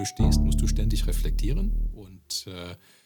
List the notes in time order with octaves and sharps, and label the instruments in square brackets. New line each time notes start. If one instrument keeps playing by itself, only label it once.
[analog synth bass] D#1 [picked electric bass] D2 A2